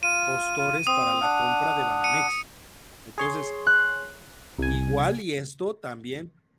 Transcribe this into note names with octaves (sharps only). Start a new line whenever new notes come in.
F4 D#7
F4
C4 D#6
D4 F#5
C#7 D#7
G#4 C#5 C6
F#6
C2 G#5